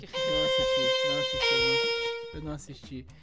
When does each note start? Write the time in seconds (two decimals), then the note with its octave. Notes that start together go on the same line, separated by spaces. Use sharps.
0.14 C5
1.40 A#4